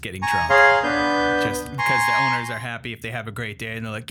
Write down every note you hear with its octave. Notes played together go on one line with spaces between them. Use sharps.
G#5 A#5 C#6
G#4 C#5 F5 A#5 C6
B3 D4 B4 G6
G#5 A#5 C6 C#6